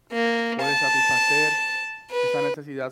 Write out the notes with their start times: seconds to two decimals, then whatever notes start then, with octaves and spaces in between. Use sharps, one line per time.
0.13 A#3
0.62 A5
2.11 B4